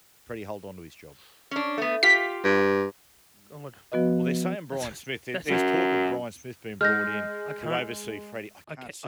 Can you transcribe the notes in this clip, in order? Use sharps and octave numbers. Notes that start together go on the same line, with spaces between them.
C#4 D4
A3 B3
F4 G4 F5 B6
G2
F3 B3 F#4 B4 D#5
F#2
G#3 F6 G6 A#6